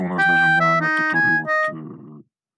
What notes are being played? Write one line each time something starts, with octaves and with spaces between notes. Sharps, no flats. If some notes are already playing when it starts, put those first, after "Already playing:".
G5
E5
D#4
G#5
D#5